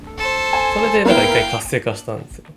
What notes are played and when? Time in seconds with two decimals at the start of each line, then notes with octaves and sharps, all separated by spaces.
0.18 A4 C5
0.53 G#5
1.05 A#3 B3 E4 F5 G5